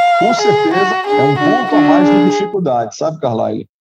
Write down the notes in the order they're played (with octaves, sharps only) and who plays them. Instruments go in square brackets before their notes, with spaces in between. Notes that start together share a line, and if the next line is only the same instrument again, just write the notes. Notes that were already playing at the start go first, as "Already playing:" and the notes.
Already playing: [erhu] F5
G#4
F#4
[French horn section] D4 [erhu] G#4
[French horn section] D4 [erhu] F#4
[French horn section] D4 [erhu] F#4
[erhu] G#4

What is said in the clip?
com certeza, é um ponto a mais de dificuldade, sabe, Carlyle?